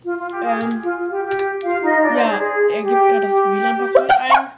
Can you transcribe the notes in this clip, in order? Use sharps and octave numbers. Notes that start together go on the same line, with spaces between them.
F4
F4
G4
G#4
F4
G4
G4
F4 F5
D#4 D#5
D4 D5
C5
G#4
G#4
G4
G4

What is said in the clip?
Ähm. Ja, er gibt gerade das WLAN-Passwort ein.